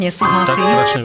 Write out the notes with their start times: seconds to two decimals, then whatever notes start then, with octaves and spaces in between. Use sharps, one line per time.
0.21 F4 C6 C#6 D#6 G6
0.59 G4 G#4 D5 G#5 A#6